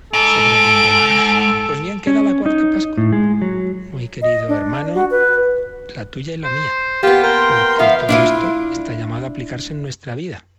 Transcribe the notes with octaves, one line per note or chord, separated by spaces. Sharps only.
G#2 A4 D7
C#4
D#4
A2
G#3
F#3
D#5
D4
F#4
B4
C5
A#3 B3 F4 G4
A#4 G5 C6
G5
F3 B3 E5 F5
D4 E4 F4